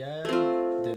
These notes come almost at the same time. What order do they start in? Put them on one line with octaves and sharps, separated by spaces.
A3 C4 F4